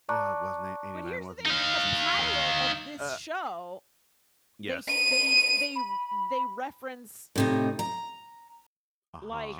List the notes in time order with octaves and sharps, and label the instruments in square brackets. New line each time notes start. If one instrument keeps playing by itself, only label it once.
[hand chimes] D5 A5 A#5 C#6 D6 F#6
[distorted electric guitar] D#4 F5
[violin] D#7
[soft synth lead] B5
[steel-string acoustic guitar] A2 C3 D#4
A#5